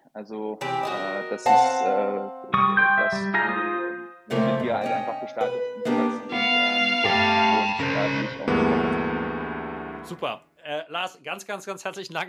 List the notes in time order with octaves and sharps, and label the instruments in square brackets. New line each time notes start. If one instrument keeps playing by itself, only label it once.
[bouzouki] E3 C4 G4
F#4 A#4 D#5
C4 F5 F#5 A5
[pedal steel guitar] G3 C#6 D#6
G5 C6 G6
E5
G3
D#4 F4 G#4 A#5
F4 C5 D#6
[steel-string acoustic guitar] A#2 C#3 F3 A3 A#3 C4
G#2
C#4 D#5 G5
B4
A#3 B3 D4 G4
[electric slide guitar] B3 [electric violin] F5
[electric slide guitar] A3 G4 [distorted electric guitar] G5 A5
[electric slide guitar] C#3 [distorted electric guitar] A#4 C5
[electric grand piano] D2 G2 E3 G#3 A#3 B3